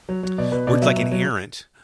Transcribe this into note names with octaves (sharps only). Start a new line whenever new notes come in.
F#3
F#3
B2 D5
B2 B4
B2 D5
F#3 E5
B2
F#3